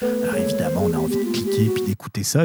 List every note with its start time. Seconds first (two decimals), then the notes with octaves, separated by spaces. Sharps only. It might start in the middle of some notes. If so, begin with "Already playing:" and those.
0.02 A3 B3 B4
0.32 G#3 A#3 C#5
0.64 C5
0.79 G#4
0.94 G4
1.10 G4
1.25 F4
1.46 G4
1.66 F#4